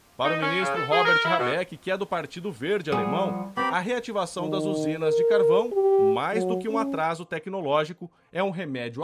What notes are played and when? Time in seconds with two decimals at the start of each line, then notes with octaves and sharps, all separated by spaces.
0.25 D#4
0.42 C#4
0.62 C#3
0.74 A4
0.92 G#4
1.05 A#4
1.25 E4
1.39 B2
2.92 F3 G3 G#4 F#5 D#6
3.57 B3 C4 G4 A#4 B5
4.39 D#3
5.03 A#4
5.72 G4
6.32 F#3
6.70 C#4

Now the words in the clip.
Para o ministro Robert Habeck, que é do Partido Verde Alemão, a reativação das usinas de carvão, mais do que um atraso tecnológico, é um remédio